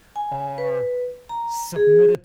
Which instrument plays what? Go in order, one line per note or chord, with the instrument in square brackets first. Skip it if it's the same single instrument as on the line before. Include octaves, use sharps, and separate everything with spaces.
[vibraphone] G#5
B4
A#5
G#4